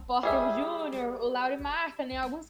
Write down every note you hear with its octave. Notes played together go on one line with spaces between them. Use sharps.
G3 G#4 E5